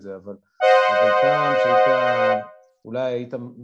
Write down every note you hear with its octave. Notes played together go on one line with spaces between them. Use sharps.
C5 D#5 F#5